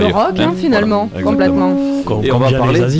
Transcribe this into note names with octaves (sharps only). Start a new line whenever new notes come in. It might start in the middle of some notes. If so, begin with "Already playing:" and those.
F#3
G2
C#4
F2